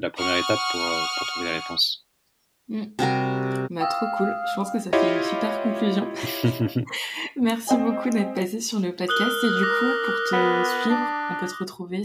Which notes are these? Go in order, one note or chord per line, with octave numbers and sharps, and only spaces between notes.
F#5 C#6 D#6 F6
C3 G3 F#4 A#4
F5 G5 D#6 E6
E4 F4 G4 C#5 D#5 F5
C4 D#5 G#5
A#4 D#6 F#6 G7
D6 A#6
B3
D4